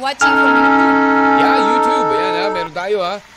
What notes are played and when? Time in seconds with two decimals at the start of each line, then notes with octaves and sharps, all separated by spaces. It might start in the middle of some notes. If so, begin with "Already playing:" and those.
0.21 C#4 D#4 A4 G#5 F6